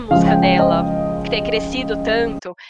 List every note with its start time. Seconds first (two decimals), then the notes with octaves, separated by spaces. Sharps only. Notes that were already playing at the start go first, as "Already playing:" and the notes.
0.11 C#3 F3 G#3 F5
0.28 G5
0.43 G5
0.59 D#5